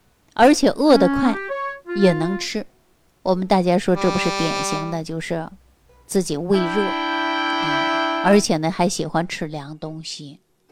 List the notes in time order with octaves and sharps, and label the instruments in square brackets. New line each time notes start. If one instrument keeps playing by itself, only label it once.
[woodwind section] C#4
G4
C#5
F4
[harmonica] G3
[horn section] D4 E4 G5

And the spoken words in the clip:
而且饿得快，也能吃。我们大家说，这不是典型的，就是自己胃热啊，而且呢还喜欢吃凉东西。